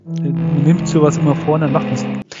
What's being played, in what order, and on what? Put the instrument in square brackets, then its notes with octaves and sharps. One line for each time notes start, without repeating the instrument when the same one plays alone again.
[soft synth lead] E3
[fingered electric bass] A1 E2
[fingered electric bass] C#2 [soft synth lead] E3
[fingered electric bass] A#1 F2
[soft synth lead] C3 [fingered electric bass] G#3 B3 C4